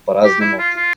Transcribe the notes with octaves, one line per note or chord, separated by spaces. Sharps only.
G4
E4
F4
F4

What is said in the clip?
по-разному